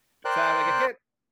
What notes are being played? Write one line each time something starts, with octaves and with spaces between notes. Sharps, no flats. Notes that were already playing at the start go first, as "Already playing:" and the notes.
A#4 C5 D5 G5 F#6